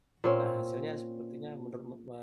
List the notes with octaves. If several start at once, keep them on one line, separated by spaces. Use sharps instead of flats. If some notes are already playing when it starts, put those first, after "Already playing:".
A#2 C4 C#4